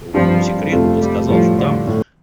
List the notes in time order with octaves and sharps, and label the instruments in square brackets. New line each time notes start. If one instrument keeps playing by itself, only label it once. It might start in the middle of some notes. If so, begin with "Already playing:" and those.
[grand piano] G2 G3 C4 F4 [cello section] F3
[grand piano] F2 C3 A3 F4
[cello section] G3
[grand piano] A2 G3 F4 [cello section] F3
[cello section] D3
[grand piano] A2